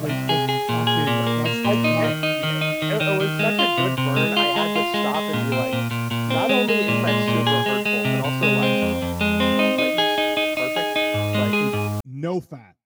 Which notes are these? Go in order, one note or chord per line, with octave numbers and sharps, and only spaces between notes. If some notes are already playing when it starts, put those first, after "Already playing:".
Already playing: C2
C3
G#4
G#4
A#2
G#4
A#2
A#3
A#3
A#2
D#4
D#3
D#4
D#3
D#4
D#3
D#3
D#3
G#3
F4
C3
C3
G#3
F4
G#3
F4
G#3
G#3
A#2
C4
A#2
A#2
A#2
C4
G#3
G#3
A#2
G#3
A#2
G#4
G#3
G#3
C3
C3
G#3
C4
F2
F2
G#3
C4
D#4
D#4
G#4
D#4
D#4
D#4
G#4
D#4
G#2
G#3
G#4
G#2